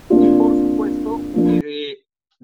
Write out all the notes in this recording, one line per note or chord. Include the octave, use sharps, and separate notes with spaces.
C3 A#3 D4 F4
F3 A#3 D4